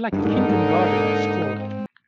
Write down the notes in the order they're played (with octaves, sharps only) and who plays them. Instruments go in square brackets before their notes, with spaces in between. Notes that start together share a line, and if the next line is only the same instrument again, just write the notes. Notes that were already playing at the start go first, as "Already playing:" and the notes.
[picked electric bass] G2 [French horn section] D3 G3 A#3 D#4
[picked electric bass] G#2
G2
G#2
[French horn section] C4